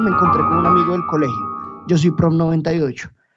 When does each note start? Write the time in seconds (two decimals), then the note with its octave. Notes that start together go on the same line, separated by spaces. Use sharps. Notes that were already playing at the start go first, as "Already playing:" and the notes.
Already playing: D6 E6 F6
0.12 C#6 D#6
0.25 C6 D6
0.38 C#6 D#6
0.51 D6 E6
0.65 C#6 D#6